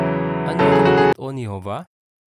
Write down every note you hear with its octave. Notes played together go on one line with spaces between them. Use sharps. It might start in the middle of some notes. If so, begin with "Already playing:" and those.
Already playing: E2 C#3 E3 F#3 E4
E2 C#3 F#3 A4
G#4
F#4
G#4